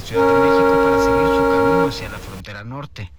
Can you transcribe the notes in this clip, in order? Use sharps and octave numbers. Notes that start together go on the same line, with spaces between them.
C#4 A#4